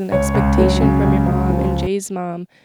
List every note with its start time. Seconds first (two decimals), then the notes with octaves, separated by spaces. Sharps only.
0.12 C#2 C#5
0.34 C#2
0.58 F#3
0.82 C#3
1.04 C#2
1.27 C#2
1.50 F3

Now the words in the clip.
an expectation from your mom and Jay's mom